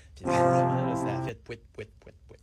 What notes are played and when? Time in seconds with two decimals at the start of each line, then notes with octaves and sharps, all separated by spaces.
0.25 C3 F3
0.44 C3
0.64 C4
0.83 E4
1.02 C3